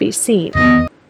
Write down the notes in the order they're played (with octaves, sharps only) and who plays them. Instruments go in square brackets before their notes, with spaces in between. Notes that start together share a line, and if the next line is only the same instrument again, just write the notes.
[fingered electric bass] E2 D#3 B3 [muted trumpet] D#5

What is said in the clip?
be seen.